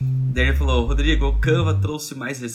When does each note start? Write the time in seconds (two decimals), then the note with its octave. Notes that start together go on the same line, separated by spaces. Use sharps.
0.01 C3
0.37 C#2
0.87 G#1
1.44 C3
1.61 G2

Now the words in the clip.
Daí ele falou, Rodrigo, o Canva trouxe mais